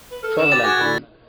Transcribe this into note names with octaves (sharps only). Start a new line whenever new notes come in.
B4
A4 F6
D3 B4 E7
G4 A6
F#4 G#4 D6 F#6 G#6 A#6
D3 B5